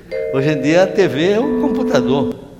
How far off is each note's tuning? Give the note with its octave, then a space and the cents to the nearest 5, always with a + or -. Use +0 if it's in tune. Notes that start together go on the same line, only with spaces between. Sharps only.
A4 +45 C5 +0 D#5 +0
B3 +0 A4 +0 C5 +5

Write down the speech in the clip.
Hoje em dia a TV é um computador.